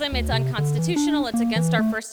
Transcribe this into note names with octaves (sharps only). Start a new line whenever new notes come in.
D2
C3
D3
E3
D4
A#3
E3
A3